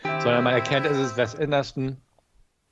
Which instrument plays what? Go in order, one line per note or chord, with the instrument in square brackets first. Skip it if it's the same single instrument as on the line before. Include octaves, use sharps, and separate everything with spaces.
[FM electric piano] D#3 E5 [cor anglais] C4 [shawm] E4 [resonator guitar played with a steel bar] G4